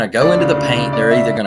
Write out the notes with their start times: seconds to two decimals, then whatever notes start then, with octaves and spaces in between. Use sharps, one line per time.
0.21 D2 D5
0.40 C#3
0.57 C#3
0.76 C#3
0.93 A#2 D5
1.11 A#2 E5